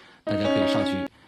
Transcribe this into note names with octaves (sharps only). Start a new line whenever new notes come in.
D#4
C#4
D#4
C#4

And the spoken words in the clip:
大家可以上去